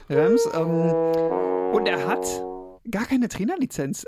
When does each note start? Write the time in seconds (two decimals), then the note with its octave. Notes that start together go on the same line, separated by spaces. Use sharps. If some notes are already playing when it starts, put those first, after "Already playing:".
0.14 A#4
0.60 E3
1.30 F#2